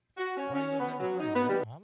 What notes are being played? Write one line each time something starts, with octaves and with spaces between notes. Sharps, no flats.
F#4
C#4
C#4
B3
F#3
D#4
B3
G3